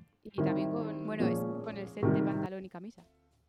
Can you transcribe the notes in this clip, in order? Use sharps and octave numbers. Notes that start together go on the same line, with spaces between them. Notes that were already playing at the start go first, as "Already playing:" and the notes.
D#3 G3 C4 E4
A#2 F3 G#3 C#4
C3 D#3 G3